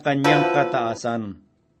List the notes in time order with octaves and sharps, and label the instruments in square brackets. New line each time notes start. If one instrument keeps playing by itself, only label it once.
[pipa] F3 E4 F#4 B4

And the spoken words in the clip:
kanyang kataasan.